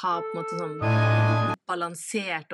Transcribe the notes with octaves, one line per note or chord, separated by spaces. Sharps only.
A4
A2 D4 F4 D#5 G#5